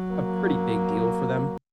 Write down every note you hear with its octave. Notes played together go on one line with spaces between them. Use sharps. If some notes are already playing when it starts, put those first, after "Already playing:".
Already playing: F#3
A#3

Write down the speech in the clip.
a pretty big deal for them